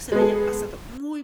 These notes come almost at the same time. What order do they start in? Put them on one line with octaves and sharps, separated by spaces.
G#3 B3 A4 G#4